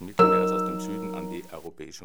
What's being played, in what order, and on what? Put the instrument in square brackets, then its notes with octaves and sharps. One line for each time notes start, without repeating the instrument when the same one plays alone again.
[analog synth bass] F#3 [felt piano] D#4 A#4 [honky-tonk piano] E6